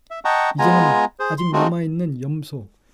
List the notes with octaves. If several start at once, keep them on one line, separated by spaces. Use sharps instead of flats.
E5
D#5 F#5 G5 A5 A#5 C#6
G#3 B3 F4 G#5 A#5
G#4 C5
C6
G#3 A3 C4 D#4 F4 F#4